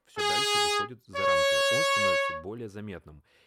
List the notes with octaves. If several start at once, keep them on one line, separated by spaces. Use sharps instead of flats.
G#4
C#5